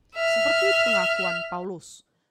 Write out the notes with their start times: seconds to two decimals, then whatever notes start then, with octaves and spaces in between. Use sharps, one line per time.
0.16 E5 F6